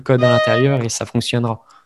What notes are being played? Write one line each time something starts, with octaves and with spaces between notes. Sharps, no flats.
D#5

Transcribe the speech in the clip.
code à l'intérieur et ça fonctionnera.